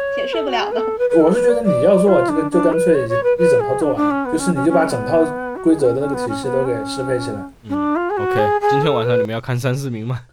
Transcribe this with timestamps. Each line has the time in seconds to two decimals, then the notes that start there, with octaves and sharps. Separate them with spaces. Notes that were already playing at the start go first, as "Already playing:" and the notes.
Already playing: C#5
0.33 A4
0.47 F#4
0.62 G#4
0.71 B4
0.76 A4
0.98 B4
1.10 B4
1.20 A4
1.34 B4
1.49 D5
1.64 D5
2.07 F4
2.29 D4
2.51 D4
2.72 B4
2.94 C#5
3.09 C#5
3.23 B4
3.37 B4
3.60 G#4
3.82 D4
3.96 D4
4.10 C#4
4.25 B3
4.39 C#4
4.55 C#4
4.68 C#4
4.90 B3
5.56 F#4
5.70 G#4
5.80 B3
5.85 C#4
5.99 C#4
6.13 B3
6.28 C#4
6.43 B3
6.65 C#4
7.69 C#4
7.74 D4
7.96 F4
8.10 G#4
8.17 F#4
8.38 G#4
8.61 G#4
8.82 A4
9.04 B4